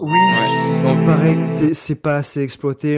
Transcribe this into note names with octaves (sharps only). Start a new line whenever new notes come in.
C3 E3 A3 A#5